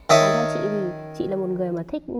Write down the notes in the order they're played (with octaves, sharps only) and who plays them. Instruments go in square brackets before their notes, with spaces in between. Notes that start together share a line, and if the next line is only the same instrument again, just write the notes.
[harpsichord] D#3 C#5 E5 A5 D#6